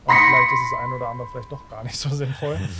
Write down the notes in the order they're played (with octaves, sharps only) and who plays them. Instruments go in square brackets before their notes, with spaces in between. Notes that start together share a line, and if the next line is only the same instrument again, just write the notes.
[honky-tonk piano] B5 C6 A#6 B6 C#7